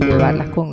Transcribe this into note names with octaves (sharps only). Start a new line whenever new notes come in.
C#3
F#2
D#3